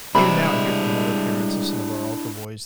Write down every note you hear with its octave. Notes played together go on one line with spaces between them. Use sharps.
C3 G3 G#3 D4 E4 B5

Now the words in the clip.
Even now, I hear from a number of parents of some of our altar boys